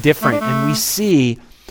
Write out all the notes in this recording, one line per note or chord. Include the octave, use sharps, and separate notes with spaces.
A3
D4
A3